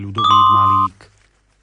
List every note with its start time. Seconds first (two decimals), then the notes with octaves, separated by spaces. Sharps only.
0.18 D6
0.24 D#6
0.31 C6